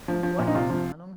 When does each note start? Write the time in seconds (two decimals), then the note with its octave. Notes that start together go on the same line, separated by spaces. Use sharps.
0.08 F3
0.23 F3
0.39 A#2
0.47 D#4
0.54 C3 F4
0.70 F3